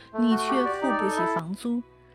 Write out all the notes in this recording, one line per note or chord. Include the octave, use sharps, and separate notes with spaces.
A3
F#4
G4
D5
D#4
A4
E4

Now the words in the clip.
你却付不起房租。